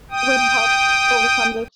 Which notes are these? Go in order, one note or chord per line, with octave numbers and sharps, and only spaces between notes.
G5 D#6